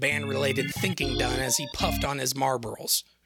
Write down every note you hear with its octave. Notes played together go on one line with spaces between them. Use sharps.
G#2 A3
D3 F3 C#4
A2 C3 F#3 G#5
F#1 F#2 D4 F4 G#4 F5
D5 A#5
A#1 G2 G#3 C#4 F5